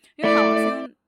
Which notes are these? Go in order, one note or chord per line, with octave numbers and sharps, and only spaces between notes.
A3 E4 D5